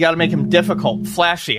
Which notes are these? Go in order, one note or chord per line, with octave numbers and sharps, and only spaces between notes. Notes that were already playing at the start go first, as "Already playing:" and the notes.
B2 F3 G3 G#3 F4